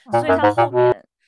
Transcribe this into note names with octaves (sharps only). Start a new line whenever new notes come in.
A#2
F#2
G#2
A#2
B2